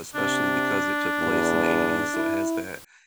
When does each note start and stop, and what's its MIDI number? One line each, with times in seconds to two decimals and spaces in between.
0.15 0.81 48
0.15 2.53 62
1.20 2.03 40
2.14 2.61 64